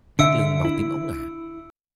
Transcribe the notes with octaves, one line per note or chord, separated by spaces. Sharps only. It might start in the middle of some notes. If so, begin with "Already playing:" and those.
D3 E5 E6 C#7 D7
E4